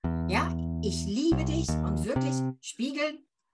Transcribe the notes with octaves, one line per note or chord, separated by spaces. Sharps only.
E2
C2
D#2
C3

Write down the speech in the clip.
Ja, ich liebe dich und wirklich spiegeln.